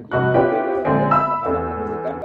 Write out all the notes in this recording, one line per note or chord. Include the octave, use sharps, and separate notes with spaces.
F1 F#4 F#6
B3 C#4 E4 F4 G4 G5
A#1 D3 G#3 C4 G#5
E5 B5 E6
E2 A3